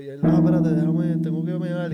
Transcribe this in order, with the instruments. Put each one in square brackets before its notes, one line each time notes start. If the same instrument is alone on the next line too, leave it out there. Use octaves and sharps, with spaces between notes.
[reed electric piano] E3 F#3 A#3 D#4 E4